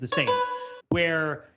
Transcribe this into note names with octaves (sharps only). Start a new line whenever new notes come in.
C#5
B4